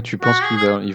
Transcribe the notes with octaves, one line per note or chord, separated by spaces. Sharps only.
F#4
G#4
G#4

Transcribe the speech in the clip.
tu penses qu'ils ils